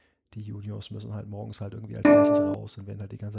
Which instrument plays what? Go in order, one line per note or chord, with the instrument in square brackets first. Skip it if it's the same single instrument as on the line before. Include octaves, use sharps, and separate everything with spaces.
[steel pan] D4